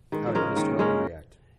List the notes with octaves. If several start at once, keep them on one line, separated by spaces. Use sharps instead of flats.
D#3 G#3
F3
G#3 C#4 A#4
C#3
A#2 D#3
A#2
G#3 C#4 A#4
C#3